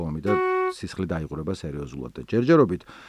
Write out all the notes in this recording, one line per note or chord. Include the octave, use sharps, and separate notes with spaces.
F#4